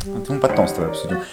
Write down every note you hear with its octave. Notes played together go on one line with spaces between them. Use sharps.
G3
G4
A1 D#3 G4 C5 C#5 F#5 C#7
A#4 D5
F#4 F5 F#6 A6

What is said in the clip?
это мы потом с тобой обсудим.